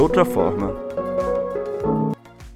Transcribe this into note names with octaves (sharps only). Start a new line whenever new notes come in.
F#3 B3 B4
G#4
C#5
F#3 B3 C#5
C#5
B4
G#4
G#4
D#3 A3 C#4 A4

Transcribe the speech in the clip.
outra forma?